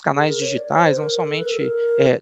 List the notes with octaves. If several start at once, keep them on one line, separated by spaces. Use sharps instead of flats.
G#4
A#4
C#5
D5
C#5
C5
A#4
A#4
A4
B4
A#4
A4
A#4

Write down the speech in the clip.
canais digitais, não somente é,